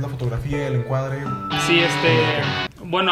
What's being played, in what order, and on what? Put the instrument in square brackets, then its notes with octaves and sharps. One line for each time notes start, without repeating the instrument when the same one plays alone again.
[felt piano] A4 B4 D7
G2 E6
[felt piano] D3 G5 G#6 [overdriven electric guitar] E3
[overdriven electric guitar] C#3 F#4
F#2 F#4